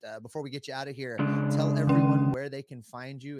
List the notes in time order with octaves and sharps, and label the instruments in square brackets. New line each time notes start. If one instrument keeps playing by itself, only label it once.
[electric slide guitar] C#3 G#3 D4
[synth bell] D#3 C#4